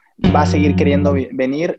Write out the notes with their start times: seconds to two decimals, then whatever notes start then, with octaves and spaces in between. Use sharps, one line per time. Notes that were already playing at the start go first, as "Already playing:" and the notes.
0.24 F#2 F3 F#3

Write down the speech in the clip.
va a seguir queriendo venir.